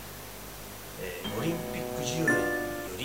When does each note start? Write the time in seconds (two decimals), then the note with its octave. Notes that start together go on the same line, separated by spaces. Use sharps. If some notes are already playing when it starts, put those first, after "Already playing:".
1.24 A1 B2 G7
2.28 B3 D4 F4 A6